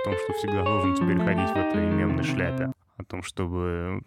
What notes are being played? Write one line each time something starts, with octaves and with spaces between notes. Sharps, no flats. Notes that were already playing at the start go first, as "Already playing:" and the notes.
Already playing: C5
A4
G#4
G#4
C#5
C#4
F3
A3
G4
D#4
G#3
D#3
C3
C3
C4